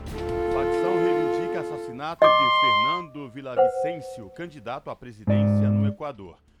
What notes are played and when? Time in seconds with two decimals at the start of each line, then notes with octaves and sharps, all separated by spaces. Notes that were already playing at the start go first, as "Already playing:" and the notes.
0.16 F4 A4
2.22 D#5 C6 D6
3.57 B4 C5 F#5
5.27 G#2 D5